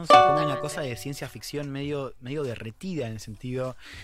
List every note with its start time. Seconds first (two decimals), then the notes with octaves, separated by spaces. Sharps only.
0.10 F#4 D5